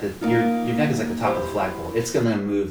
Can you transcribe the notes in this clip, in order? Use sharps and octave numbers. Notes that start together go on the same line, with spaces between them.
A#3 D#4 F4
E4 G4 C5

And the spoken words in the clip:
the your your neck is like the top of the flagpole it's going to move